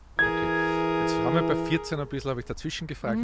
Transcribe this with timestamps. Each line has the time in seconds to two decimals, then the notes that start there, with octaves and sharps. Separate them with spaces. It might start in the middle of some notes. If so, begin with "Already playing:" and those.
0.19 E3 G#4 A#4 G#6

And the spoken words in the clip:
Okay. Jetzt haben wir bei 14 ein bisschen, habe ich dazwischen gefragt mhm.